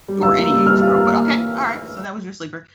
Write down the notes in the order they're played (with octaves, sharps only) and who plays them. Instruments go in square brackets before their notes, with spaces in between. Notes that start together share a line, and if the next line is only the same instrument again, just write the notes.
[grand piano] G3
[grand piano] F4 [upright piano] E6
[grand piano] A#3
G3
[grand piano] G3 [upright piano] F6
[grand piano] F4
A#3